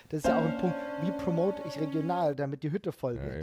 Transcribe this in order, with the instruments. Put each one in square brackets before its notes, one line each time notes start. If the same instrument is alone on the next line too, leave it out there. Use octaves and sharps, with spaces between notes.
[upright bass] A#3 [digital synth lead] C#4 [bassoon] D4 [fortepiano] C5 F5